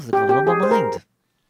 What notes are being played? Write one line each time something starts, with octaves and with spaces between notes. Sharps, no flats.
G4
G4
G#4
C5
A#4